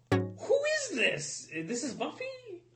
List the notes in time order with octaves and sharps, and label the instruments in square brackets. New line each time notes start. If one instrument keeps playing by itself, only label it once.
[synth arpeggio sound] G#2 F#3 C#4 F#4 C#5 A#6